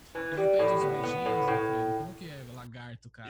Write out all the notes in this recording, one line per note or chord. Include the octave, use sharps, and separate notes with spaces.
E3
G3
A2
B3
B3
A2
A2